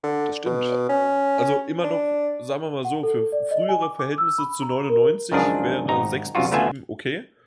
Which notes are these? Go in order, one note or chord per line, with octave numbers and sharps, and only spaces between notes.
D3
B2
C#4
D4
F#5
A4
D5
D#5
G#5
D6
D6
E6
B5
A#5
A#4
C#2 F#2 D#3 F3 D4 G#4
G#1 D#4 A#5
C2 F#2 C3 F4 F#4
D2 A3 B3 F4 E5 G#5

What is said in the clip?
das stimmt. Also immer noch, sagen wir mal so, für frühere Verhältnisse zu 99 wäre eine 6 bis 7 okay.